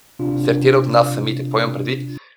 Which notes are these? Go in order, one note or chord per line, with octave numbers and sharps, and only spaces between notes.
C3 D4 F4